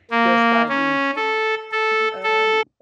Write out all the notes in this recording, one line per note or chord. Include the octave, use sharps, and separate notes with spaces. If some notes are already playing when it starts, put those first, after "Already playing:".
A#3
C#4
A4
A4
A4